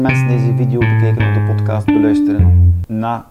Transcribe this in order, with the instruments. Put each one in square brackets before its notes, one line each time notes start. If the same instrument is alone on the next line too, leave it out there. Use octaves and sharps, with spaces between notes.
[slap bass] C3
A2
G#2
D4
F2